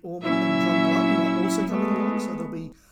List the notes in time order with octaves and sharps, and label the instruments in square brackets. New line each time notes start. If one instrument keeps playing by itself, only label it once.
[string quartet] A#2 F#3 C#4 E4 E5 E6
G#3 A3 B3